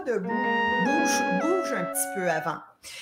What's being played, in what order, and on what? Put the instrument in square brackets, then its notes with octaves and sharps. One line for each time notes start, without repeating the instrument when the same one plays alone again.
[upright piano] A#3
[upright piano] G#3 [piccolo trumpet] A#5
[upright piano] A#3
A#3
B3
[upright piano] C#4 [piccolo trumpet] G#5
[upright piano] C#4
C#4
C#4
[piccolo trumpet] E5
F#5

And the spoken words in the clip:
debout, bouge, bouge un petit peu avant.